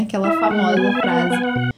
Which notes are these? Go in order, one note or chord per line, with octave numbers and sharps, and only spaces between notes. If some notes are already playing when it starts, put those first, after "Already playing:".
E4 E5
G#3 F#5
B3 G#5
E5
B3 F#5
B3 G#5
F#5
B2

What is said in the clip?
Aquela famosa frase.